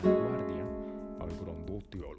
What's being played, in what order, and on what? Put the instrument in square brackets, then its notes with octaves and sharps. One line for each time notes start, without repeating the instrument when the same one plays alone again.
[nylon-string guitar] G#3 A3 C#4 F#4 G#4